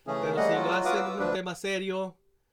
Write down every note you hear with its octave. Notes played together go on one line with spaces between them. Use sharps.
C#3 E3 A3 C#4 G#4
G3 A3 A#3 G#4 D#5 F#5
F#3 F4 F#4
F4 F#4 B4 F5 D6 D#6
E6
D2 F3 D4 B4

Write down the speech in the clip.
pero si lo hacen en un tema serio,